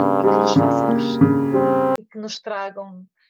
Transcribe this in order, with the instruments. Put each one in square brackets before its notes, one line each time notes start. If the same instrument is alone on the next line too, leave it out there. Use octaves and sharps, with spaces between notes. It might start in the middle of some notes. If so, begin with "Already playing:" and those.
Already playing: [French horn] G2 [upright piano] C#3 A#3
[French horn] G#2 [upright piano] G3
[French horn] A#2 [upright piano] C#3
[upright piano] A#3
C#3
[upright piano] G3 [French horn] C4